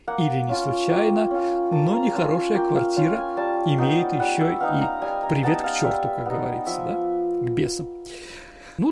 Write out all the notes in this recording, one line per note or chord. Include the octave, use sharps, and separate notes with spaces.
A#3 F#5
C#4 F4
A#3 G5
C#4 F4
A#3 A5
A#5
C#4 F4 A5
G#5
A#3 G5
F5
C#4 F4
G#5
G3 A5
B3 D#4 G5
G3 F#5
E5
B3 D#4 F5
A#5
G3 G#5
A#5
B3 D#4 A5
F5
G3 E5
B3 D#4
F3 E5